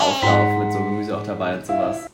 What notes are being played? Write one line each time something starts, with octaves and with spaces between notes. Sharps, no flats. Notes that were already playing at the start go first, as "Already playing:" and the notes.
G#2 F#5 A#5 C6 B6
E4 F5